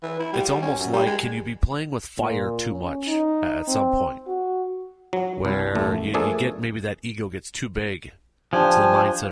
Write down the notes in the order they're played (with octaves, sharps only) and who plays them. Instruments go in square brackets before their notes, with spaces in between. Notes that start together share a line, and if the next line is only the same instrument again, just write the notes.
[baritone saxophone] E3
E4
G3
G3
C#4
F#2
G3
G#3
[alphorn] A#2
C#4
D#4
C4
F#4
[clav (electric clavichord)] F#3
C2
A1 D#2 A3
F3 A3 A#3 D4 G#4 A4
[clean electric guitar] F3 [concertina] D4 G4 G#5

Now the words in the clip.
it's almost like can you be playing with fire too much at some point where you, you get maybe that ego gets too big to the mindset